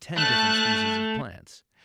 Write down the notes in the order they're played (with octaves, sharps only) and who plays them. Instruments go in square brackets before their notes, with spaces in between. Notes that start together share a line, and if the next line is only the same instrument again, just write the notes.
[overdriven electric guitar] A3 [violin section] A5 F#6